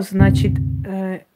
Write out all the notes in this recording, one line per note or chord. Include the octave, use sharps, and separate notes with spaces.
D2 G2 C3 C4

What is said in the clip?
значит, э,